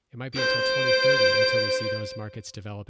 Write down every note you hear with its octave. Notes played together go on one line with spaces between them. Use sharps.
C5 D7